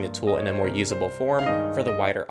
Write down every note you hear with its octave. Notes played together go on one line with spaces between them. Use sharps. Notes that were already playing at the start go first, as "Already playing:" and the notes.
Already playing: G2 F3 A#3 F4
D#5
C#5
C5
C2 C3 G3 A#4
C5
F5
G2 D#3 G#3 D#4 D#5
D#5